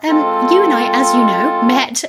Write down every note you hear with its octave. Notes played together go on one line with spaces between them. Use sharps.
G#3 C4 F4 A4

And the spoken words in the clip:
um, you and I, as you know, met